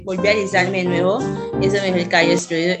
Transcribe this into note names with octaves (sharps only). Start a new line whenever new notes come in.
G2 G3 C4 C5
C3 F3 C4
C3 F3 D4 A#4
D2 D3 G3 G4
A#4
D2 C3 A#3 D4 G4
A#2 G3 A#3
D3 A#3 D4 A#4